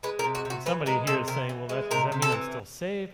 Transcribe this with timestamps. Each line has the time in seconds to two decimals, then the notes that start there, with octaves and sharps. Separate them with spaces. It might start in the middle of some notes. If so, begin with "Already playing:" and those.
0.03 G#3 B4
0.19 A#4
0.24 C3
0.35 F#4
0.45 C3
0.50 F#4
0.66 E3 B4
0.86 G#3 A#4
1.07 C3 A4
1.28 C3 A#4
1.49 E3
1.69 G#3
1.91 C3 A#4
2.12 C3
2.22 A4
2.32 E3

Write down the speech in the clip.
And somebody here is saying, well, that, does that mean I'm still saved?